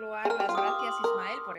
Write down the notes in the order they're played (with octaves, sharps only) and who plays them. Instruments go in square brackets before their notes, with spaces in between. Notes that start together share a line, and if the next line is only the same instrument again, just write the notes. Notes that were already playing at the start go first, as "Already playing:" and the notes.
Already playing: [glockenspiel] F6
[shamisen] G#4
[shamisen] A#4 [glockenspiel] F6
[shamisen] G4
F4
[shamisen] G4 [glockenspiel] D#6
[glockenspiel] D6
C6
C6
[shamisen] A#4